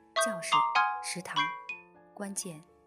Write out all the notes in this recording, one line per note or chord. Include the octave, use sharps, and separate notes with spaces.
E5 C#6 D#6 G6
A#5 C6 D6 D#6 C7
F#5 G#5 C6 D#6 F6 G#6
B5 C#6 G6 C7 D7
D#7